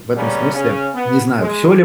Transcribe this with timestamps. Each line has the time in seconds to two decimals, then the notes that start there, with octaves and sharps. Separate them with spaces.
0.14 C#3 G3 G#3 A#3 B3 C#4
0.53 C#3 C#4
0.93 B3
1.39 G#3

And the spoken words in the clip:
в этом смысле, не знаю, все ли